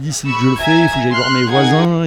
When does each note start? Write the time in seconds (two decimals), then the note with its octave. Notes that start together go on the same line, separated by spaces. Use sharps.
0.24 B5 C#6 E6
0.60 E5 G#5 A#5 G#6
1.11 C6 F6 F#6
1.50 D#4 G#4 A#4 F#5 G#6